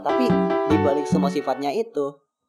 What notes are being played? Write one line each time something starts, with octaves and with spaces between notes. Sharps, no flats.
E4 G4
F#3 C#4 E4 G4
E4 G4
G2 F#4 A4
F#3 C#4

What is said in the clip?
Tapi di balik semua sifatnya itu,